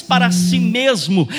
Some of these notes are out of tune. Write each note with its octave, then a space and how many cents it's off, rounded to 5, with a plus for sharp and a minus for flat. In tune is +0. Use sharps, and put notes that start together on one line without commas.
F3 +35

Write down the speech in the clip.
para si mesmo.